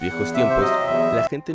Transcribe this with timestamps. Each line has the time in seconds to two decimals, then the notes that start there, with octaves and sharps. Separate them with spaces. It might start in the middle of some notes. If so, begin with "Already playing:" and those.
Already playing: F#5
0.08 E2
0.34 C3 E5
0.50 C5
0.61 F#3 D#5
0.86 E2 E5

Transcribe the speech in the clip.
viejos tiempos, la gente